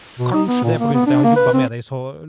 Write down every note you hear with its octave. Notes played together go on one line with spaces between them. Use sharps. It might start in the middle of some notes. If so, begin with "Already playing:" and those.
B2
D#4
B3
A#2
A#3
B3
D4
A#3
B4
C4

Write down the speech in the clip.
Kanskje det er på grunn av at jeg har jobba med det i så